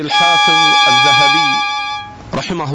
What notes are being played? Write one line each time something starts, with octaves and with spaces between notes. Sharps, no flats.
G#5 D6